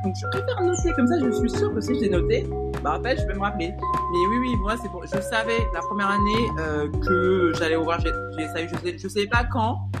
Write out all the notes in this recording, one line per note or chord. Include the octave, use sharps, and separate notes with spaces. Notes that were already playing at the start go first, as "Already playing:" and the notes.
Already playing: F#5
B4
F#5
B4
G#4
D#4
G#4
G#4
F#5
G#4
D#5
F#5
F#4
F#4
F#4
F5
C#5
F#4
F#4
F#4
D#4
D#4
B4
B4
F5
B4
F5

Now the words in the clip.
Donc, je préfère noter. Comme ça, je suis sûre que si je l'ai noté, bah, en fait, je vais me rappeler. Mais oui, oui, moi, c'est pour. Je savais la première année euh, que j'allais ouvrir GSAU. Je sais, je savais pas quand,